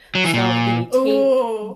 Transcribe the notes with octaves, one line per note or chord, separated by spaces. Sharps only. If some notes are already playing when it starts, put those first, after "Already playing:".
F#3
E3
A#2